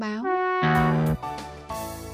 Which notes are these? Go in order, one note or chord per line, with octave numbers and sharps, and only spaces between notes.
F#4
D#2